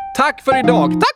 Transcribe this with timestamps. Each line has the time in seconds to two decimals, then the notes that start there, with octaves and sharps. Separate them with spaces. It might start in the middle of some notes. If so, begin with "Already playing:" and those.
Already playing: G5
0.52 G5
0.64 F3 D#4 F5